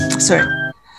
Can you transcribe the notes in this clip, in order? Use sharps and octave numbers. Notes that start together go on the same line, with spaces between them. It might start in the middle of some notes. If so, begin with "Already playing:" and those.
Already playing: C3 D#3 G#6
G6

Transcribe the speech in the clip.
sorry.